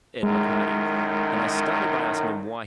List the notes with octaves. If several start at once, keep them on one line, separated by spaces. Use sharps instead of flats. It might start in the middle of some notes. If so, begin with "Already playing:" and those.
F#2 A2 D#3 G#3